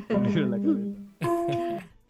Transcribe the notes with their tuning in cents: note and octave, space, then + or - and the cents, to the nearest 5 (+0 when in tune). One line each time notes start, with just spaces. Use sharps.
G3 +40
F4 -35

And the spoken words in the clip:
un libro en la cabeza.